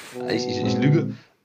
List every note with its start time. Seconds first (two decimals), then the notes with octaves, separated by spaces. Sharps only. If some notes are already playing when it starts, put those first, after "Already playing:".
0.14 B2
0.62 A#2 G#3 C4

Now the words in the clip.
ich, ich, ich lüge.